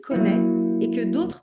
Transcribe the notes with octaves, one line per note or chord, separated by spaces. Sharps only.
F#3 A#3 E4